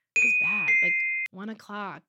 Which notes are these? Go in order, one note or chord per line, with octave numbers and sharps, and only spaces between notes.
D#7
D7
C7